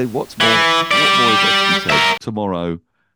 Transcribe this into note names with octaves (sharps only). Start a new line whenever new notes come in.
E3
G3 D5
A#4 E5